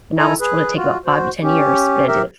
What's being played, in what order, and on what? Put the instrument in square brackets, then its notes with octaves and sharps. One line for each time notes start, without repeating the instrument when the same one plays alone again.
[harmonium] E4 A4 G#5 A#5
G#4 B4
F4 F#4
F#4 C5
C#4 G4
G4 A#4 E5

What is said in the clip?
And I was told it'd take about five to 10 years, but I did it